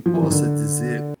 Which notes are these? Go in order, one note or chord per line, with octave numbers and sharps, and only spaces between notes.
F3
E3
D#3
D3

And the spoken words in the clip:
possa dizer,